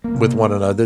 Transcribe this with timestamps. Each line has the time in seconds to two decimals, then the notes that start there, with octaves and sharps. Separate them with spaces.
0.04 A#3
0.15 C3
0.25 A#3